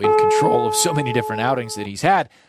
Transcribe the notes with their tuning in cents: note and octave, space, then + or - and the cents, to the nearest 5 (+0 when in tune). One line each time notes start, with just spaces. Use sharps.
A4 -40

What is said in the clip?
in control of so many different outings that he's had.